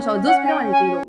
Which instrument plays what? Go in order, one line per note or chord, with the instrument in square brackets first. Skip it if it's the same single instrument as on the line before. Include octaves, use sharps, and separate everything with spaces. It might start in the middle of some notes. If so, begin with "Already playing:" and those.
Already playing: [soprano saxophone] C#4
[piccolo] F#5
G#5
G5
G#5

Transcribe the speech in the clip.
שעות זוז, פתאום אני כאילו